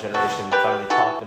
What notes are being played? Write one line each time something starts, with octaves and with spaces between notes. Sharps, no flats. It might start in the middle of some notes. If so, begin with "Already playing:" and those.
Already playing: C3
B3 F#4 A4
G3 G4 B4
E3 F#4 A4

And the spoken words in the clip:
generation have been finally talking